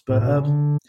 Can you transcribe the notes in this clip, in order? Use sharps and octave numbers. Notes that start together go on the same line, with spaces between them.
A2
B2
C#3
D3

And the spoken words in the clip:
But um,